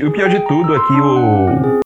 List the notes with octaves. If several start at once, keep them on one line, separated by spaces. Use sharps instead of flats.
G#4
G5
A#5
E6
C6
D4
F#5
C#4
C4
G#4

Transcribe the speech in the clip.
E o pior de tudo é que o.